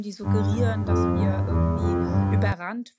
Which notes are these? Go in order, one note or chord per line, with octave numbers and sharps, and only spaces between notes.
G2
G2
F2
G2
E2
F2
G2